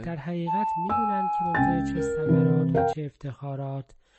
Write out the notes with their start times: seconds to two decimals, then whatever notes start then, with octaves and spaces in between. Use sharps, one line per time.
0.47 A5
0.89 G#5 E6
1.55 C#2 G5 A6
1.96 A#4
2.26 C3 E3
2.75 A#4 F5 G5